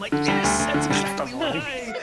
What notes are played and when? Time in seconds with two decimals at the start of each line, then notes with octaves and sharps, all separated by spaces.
0.12 D3
0.28 G3
0.44 D2
0.59 D2
0.74 D3
0.90 G3